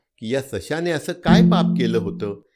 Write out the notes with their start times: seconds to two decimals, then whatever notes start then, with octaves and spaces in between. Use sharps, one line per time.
1.28 F3 A3